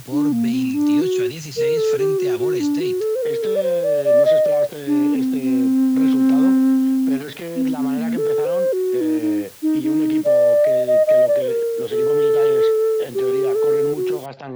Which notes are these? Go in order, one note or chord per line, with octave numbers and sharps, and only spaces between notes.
D4
A#3
C4
D4
F#4
A#4
A4
G4
F#4
F#4
D4
F#4
A4
C5
A#4
A4
D5
C5
D5
D5
D#5
D5
D4
C4
C4
C4
C4
A#3
A4
C5
F#4
D#4
D#4
D#4
D#4
D5
D#5
D#5
D#5
D5
C5
A#4
A4
G4
A4
F#4